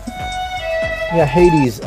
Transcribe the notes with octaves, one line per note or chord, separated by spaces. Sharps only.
F#5
E5
A5